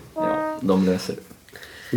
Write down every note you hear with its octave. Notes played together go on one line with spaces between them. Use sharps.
D#4